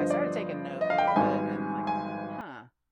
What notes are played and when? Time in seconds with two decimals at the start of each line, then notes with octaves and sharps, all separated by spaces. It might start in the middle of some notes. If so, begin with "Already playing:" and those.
Already playing: G2 D3 F3 B3 C5 D#5
0.10 D5
0.81 D#5
0.90 F5
0.98 G5
1.07 B5
1.16 G#1 G#2 G3 B3 G#5
1.87 G#5